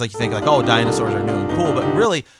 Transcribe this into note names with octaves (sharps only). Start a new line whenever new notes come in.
A4
C2 D#4 G4
D4 F4
C3 G3 F4
D#4 G4
A#4
C2 F4 A4
F4 A4
C3 G3
D4 F4
G1 D#4
D4 F4
D3 D#4 G4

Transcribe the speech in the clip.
like, you think like, oh, dinosaurs are new and cool, but really,